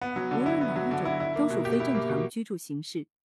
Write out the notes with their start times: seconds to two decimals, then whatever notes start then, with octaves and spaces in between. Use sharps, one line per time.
0.01 B3
0.16 F#3
0.31 D3
0.46 E4
0.61 B3
0.76 F#3
0.91 D3
1.05 E4
1.20 E4
1.36 A#3
1.50 B2
1.65 G4
1.80 E4
1.94 A#3
2.09 B2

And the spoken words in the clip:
无论哪一种，都属非正常居住形式，